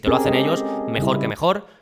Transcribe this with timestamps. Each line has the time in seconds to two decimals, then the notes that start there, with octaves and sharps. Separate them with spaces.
0.07 C4 C#4 G4 G#4 A#4
0.25 G#3 C#4 G4 A4 D#5
0.98 C#3 G3 E4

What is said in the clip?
te lo hacen ellos, mejor que mejor.